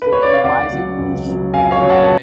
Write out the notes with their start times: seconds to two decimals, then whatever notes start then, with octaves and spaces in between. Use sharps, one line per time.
0.02 B4
0.13 C#5
0.23 D5
0.34 F5
0.44 C#2 D5 F#5
0.72 C#3 F#3
0.99 C#2
1.26 C#3 F#3
1.53 C#2 F5 G#5
1.71 C#5 F5
1.80 C#3 F#3
1.89 F#5 A5